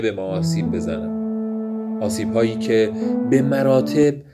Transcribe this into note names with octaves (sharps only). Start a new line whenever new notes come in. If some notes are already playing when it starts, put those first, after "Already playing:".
E3
B3
A3
B3
A3
D4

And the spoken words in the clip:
به ما آسیب بزنن آسیب هایی که به مراتب